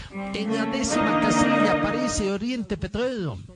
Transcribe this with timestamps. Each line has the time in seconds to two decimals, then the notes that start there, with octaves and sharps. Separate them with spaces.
0.14 G3 C4
0.48 C#3 A3 A#3 C#4
0.91 D3 E3 A#3 D4 D#4 D#5